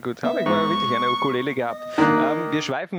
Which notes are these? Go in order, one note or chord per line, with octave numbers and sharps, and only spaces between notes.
B3 E5
G#2 C#6
D#5
D#3 A#3 D4 A#4 F#6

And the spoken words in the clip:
gut. Habe ich mal wirklich eine Ukulele gehabt. Ähm, wir schweifen